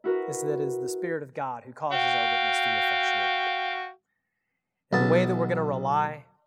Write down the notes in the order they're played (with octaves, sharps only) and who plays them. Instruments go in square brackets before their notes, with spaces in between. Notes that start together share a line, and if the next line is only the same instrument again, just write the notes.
[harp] E4 F#4 A#4 B4
[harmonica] F#4 F5 G5
[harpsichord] B1 B3 A5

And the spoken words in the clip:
is that it is the Spirit of God who causes our witness to be effectual. And the way that we're going to rely